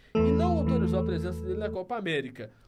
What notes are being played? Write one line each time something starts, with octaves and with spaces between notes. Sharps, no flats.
E2 E3 A3 A4
E2 E3 A3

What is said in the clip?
e não autorizou a presença dele na Copa América.